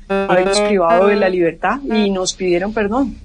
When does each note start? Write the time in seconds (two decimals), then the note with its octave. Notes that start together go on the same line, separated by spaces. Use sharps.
0.10 G3
0.29 F3
0.37 F#3
0.46 G3
0.55 G#3
0.89 A#3
1.00 A3
1.90 A#3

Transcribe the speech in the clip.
habernos privado de la libertad y nos pidieron perdón.